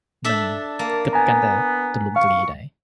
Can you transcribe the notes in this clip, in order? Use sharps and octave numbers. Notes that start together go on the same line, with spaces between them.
D4 A4 E5
A#3 A5
B3 G#5 A#5
F5 C#6